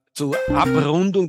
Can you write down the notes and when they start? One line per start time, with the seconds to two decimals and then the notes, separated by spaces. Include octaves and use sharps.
0.32 C5
0.48 C2 D4
0.64 C3 C4 A#4